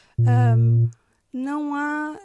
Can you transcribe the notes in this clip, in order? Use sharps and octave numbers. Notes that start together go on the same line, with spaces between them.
A#2